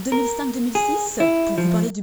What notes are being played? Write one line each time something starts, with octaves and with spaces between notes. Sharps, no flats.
A#4
G#4
E4
F3